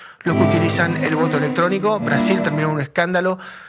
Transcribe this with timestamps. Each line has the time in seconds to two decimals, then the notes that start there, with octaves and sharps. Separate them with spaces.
0.28 G#2 B2 D3 C4 E4 G4
0.70 D#3 B3 C4
2.00 A#2 G3 A#3 D4 E4